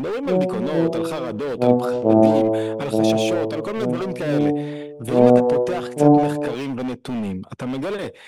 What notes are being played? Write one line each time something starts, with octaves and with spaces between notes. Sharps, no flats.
F#3
E3
B2
A2
A2
B2
D3
B2
D3